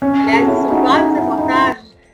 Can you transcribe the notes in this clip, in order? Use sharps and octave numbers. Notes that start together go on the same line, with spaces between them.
C#4
A4
G#4
F#4
C#4 E4
D#4 F#4
D#4 F#4
C#4 E4
D#4
E4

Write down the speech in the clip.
aliás, são várias reportagens